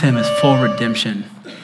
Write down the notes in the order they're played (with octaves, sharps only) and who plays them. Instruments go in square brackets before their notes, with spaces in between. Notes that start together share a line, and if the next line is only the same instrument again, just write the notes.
[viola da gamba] C#5 D5